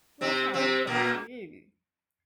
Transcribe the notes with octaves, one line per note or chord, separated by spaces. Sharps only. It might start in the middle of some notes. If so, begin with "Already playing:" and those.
C3 C4
C3 C4
A#2 A#3